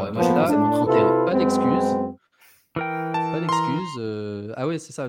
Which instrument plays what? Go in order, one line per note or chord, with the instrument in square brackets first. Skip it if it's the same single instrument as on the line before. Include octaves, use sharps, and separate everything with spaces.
[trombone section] F3 A#3 B3
A2 D4
C3 E4 F4 A4 B4
F#2 G#3 B3 C4
[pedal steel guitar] E3 A#4 G5
[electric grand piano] A5
A#5 C6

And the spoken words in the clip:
Ah bah, Moi, j'ai posé mon ok, 31. pas d'excuses. Pas d'excuses. euh, Ah ouais, c'est ça.